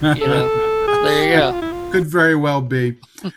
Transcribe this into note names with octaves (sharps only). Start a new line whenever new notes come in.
A4
G#4
G4
F#4
F#4
F4
E4
F4